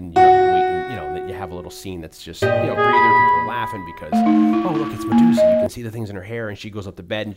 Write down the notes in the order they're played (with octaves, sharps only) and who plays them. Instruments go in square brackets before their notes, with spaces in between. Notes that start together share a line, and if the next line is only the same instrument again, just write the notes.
[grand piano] F#4
[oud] A#2 G4 D#5
[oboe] G#4
B5
[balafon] A3
D#4
E4
E4
A#3
D#5